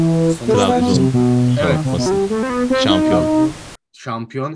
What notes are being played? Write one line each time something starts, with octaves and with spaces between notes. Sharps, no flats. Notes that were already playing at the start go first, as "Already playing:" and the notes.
Already playing: E3
A3
B3
B3
B3
C3
B2
D#3
C3
B2
F#3
G3
A3
C4
B3
C4
D#4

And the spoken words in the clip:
Sonuçta Trabzon. Evet. bakmasın. Şampiyon. Trabzon şampiyon.